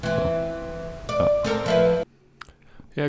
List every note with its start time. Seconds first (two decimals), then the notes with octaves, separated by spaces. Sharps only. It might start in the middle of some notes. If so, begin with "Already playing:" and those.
0.03 E3 C4
1.09 D5
1.44 C4 A4 A#4
1.66 F3 E4 B4